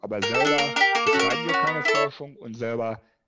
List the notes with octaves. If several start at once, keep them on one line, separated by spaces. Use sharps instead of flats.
A#3 A#4
A4
G4
D4 A4
A#3 A#4
D4 G4 A#4
A#3 A#4
A4
C#4 F#4
A#4
A#3 A#4
C#4 F#4
B3
E4 A4
C#5